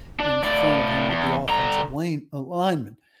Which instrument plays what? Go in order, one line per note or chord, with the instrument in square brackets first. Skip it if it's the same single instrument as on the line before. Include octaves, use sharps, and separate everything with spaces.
[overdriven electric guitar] D4
A2 D5
E2
D3 A#5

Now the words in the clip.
in front of him with the offensive lane alignment.